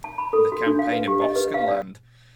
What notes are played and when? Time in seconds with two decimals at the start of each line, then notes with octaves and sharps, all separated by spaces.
0.04 A5
0.18 B5
0.33 A4
0.52 F#4
0.66 D4
0.79 F5
0.92 B4
1.08 G4
1.22 D#5
1.36 B4
1.54 F5
1.68 D5